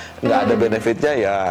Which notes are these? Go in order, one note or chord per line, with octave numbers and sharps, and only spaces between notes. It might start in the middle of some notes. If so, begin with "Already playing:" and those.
C#4
C4
B3
G#3 A#3